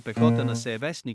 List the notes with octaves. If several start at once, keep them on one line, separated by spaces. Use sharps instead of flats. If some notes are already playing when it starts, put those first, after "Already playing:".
A#2 A#3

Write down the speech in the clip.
пехота на Сеевесни